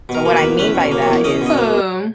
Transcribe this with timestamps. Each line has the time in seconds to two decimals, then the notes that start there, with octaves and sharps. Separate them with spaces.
0.09 B2
0.15 A#4
0.25 A#3
0.37 B4
0.42 E2
0.59 C#4 B4
0.75 B2
0.81 C#5
0.92 A#3
1.02 C#5
1.08 E2
1.24 C#4 D#5
1.41 B2 D#5
1.57 A#3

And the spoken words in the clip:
So what I mean by that is oh.